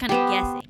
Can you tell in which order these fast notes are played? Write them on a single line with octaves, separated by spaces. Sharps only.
G4 B3 C5